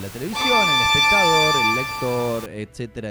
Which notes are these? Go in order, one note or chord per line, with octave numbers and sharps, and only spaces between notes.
A5 D6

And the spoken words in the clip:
la televisión, el espectador, el lector, etcétera,